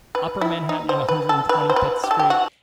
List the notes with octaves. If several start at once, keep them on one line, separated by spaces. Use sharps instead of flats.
B4
E4
D#4
C5
B4
A4
B4
C5
B4
G4
A4
G4
F#4